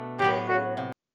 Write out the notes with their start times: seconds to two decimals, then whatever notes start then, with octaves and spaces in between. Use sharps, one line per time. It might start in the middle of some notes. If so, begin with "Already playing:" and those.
Already playing: B2 A3 D4
0.19 A2 F#3 B3 G4
0.48 F#4
0.77 C3